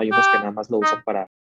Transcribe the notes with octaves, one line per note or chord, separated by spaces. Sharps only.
G4
D#4